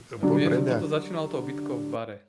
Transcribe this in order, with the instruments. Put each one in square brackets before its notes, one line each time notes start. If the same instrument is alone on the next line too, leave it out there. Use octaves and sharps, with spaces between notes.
[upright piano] D3 F#3 G3 D4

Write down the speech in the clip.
po, Viem, pre mňa... že toto začínalo tou bitkou v bare.